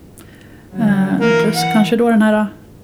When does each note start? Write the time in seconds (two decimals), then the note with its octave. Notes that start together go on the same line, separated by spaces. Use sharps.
0.73 D3 F#3
1.20 E3 A#3
1.56 F#5